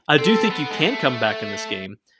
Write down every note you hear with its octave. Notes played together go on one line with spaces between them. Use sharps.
C4 A4
B3
G#3
A3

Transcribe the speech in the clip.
I do think you can come back in this game.